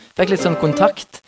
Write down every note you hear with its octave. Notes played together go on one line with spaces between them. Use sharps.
G#4
A#4
A#2 G3 C4 C5
C5
D4 D5